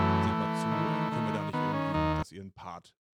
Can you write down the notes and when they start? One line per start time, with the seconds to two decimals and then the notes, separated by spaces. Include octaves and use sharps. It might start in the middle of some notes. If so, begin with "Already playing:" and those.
Already playing: F#2 E3 A3
0.30 E3
0.72 D#3
1.12 D#3
1.53 D#3 B3
1.74 C#4
1.94 D#2 D#4